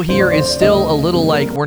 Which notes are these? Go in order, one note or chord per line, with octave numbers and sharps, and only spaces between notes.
D2 C3 F3 C5
D5
C5
D2 C3 F3 A3 D#5
F2 C3 G3 A#3
A#4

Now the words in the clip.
here is still a little like we're